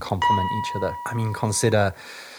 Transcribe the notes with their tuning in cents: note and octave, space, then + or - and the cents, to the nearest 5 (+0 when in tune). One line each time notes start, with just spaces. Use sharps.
B5 -35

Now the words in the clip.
complement each other. I mean, consider